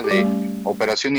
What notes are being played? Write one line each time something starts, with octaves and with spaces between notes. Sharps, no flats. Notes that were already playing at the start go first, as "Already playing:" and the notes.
G4
G3
A3
C#4